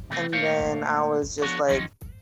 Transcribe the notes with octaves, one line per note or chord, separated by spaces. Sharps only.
C3 E3 G3 A3 B3 C4
A#2 A3 A#3 C5 C#5 F5
F3 B3 D4 F#4 A4 C#5
D#3 F3 F#3 C#4 D#4